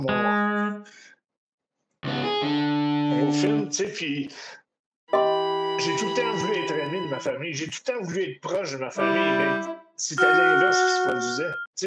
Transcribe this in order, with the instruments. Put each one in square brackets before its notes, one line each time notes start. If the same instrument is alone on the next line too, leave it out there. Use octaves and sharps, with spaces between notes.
[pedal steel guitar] G#3
[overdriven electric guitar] C#2 B3
G#4
D3
[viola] E3 B5 [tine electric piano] G4 [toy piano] D#5 C6
[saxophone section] G3 [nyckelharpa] E4
[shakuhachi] F#4 [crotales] F6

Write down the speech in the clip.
mon, mon film, tu sais, puis j'ai tout le temps voulu être aimé de ma famille, j'ai tout le temps voulu être proche de ma famille, mais c'était l'inverse qui se produisait. Tu